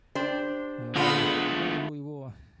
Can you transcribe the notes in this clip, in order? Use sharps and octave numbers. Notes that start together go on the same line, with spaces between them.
D4 G4 C5
D3 G#3 A3 B3 F4